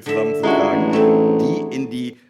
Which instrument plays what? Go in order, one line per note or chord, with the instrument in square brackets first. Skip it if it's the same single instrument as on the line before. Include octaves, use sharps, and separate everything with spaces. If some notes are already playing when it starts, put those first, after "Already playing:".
[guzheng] D3 E5
[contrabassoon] C#2 [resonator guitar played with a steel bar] G#3 E4 F#4 [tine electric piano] D4 A#5
[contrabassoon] A1
[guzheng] A3 C4